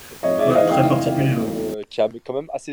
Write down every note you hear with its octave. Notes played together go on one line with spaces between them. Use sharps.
F2 C#5 D#5
D5 E5
E3
D#5 F5
F1 F5 G5
E3
E1
D2